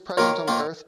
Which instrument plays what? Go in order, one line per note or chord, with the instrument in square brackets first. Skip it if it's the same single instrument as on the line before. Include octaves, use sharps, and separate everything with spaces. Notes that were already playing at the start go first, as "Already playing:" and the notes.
[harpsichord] D#3 A#3 F4 [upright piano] A#4 C#5
[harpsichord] D#3 A#3 F4